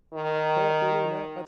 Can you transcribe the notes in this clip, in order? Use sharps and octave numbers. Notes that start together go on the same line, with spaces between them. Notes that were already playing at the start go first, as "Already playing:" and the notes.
D#3